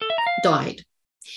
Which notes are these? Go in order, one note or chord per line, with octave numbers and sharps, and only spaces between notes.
A4
E5
A#5
F5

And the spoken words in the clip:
died.